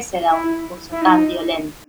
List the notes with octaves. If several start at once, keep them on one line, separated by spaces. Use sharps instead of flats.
E4
E4
D#4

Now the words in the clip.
se da un discurso tan violento,